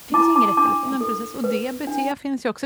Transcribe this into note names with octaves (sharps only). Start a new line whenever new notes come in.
E4 A5 D6
A5 D6
D4 A5 D6
A4
B4
D4